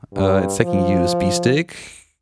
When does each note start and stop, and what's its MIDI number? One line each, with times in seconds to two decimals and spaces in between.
0.14 0.55 43
0.63 1.63 53